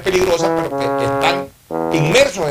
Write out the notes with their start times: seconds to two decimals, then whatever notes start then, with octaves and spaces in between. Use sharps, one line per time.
0.39 E3
0.71 C#3
1.71 E2